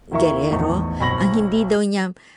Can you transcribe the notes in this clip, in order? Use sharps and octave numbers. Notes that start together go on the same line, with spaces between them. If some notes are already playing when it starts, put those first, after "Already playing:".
D#2 D#3 E4 A#4 E5 C#6
A1 E2 A2 F3 D#4 C#6
B1 C4 B5 C#6 A#6 F#7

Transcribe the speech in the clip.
Guerrero, ang hindi daw niya